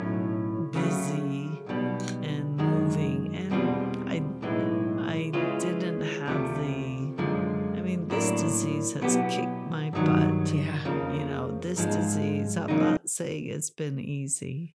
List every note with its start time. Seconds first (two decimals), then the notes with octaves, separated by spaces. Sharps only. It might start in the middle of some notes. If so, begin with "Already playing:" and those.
Already playing: B1 A2 F#3 A3 C#4
0.75 C#3 F#3 A3
1.66 B1 B2 G3
2.58 F#2 D#3 G#3
3.50 E2 B2 G3 C4 F4
4.42 B1 A2 E3 G#3
5.33 C#3 E3 G#3 C#4 F4
6.26 D2 C3 F3 A3
7.18 F#2 D3 F3 G#3
8.10 A2 F#3 A#3 D4
9.01 B2 F#3 B3 E4 G4
9.93 G2 D#3 F#3
10.85 F2 C#3 F3 A#3
11.77 G#2 F3 G#3
12.68 C#3 F#3 A#3 D#4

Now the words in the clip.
busy and moving, and I I didn't have the I mean, this disease has kicked my butt. Yeah. You know, this disease, I'm not saying it's been easy.